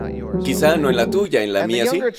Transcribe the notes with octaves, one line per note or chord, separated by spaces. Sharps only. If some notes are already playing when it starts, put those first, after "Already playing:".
Already playing: D2 C3 E3 G3
F#3
G3
F#3 G#3
G3
F#3 G#3
A#3
G3 A3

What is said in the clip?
Quizá no en la tuya, en la mía sí.